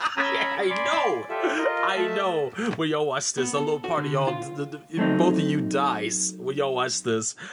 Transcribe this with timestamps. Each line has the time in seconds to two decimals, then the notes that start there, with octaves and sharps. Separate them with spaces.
0.17 C#4 G#5 A#5 B5 D#6 E6
0.70 D5 G#5 B5 C6 D6
1.30 F4 G4 A4 E5
1.58 F4 A#4 D#5
1.97 A3 E5 A5
3.38 B3
3.56 A4
3.84 F#4
3.97 D3
4.27 F4
4.97 F#3 A3 C4 D#4